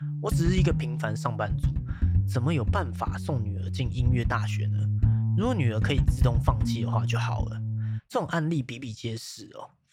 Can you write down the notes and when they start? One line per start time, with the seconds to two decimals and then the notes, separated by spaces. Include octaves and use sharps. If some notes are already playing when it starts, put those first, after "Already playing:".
Already playing: D3
0.31 C#3
0.46 C3
0.58 C#3
0.71 D#3
1.50 C#3
1.63 C3
1.76 B2
1.89 F2
2.02 F2
2.15 G2
2.67 F2
3.07 F#2
3.85 F2
3.98 F2
4.05 F#2
4.11 G2
4.24 G#2
5.03 A2
5.43 G#2
5.82 F#2
5.98 C3
6.08 B2
6.21 C3
6.34 C3
6.48 B2
6.61 A#2
7.39 A2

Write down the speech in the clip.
我只是一个平凡上班族。怎么有办法送女儿进音乐大学呢？如果女儿可以自动放弃的话就好了。这种案例比比皆是哦。